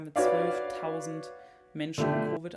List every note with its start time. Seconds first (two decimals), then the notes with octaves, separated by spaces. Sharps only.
0.16 F#4 B4 C#5 D5 F5
1.98 D3 F3 A3 G4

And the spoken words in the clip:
mit 12.000 Menschen Covid